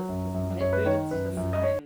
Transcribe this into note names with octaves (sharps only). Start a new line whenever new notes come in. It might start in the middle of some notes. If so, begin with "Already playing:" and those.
Already playing: F#3
F#2
F#2
F#2 C#5
B4
D#3 C#5
F#2 B4
F#2
D#5
C#5